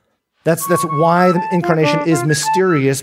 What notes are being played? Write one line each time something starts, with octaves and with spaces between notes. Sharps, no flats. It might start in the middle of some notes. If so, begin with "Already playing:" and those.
C#6
C#6
E6
A5
F4
D4
F4
G#6
A5
E6